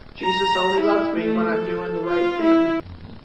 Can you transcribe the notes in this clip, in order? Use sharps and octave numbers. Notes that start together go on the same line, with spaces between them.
A#5
E4
A3
A4
F4
E4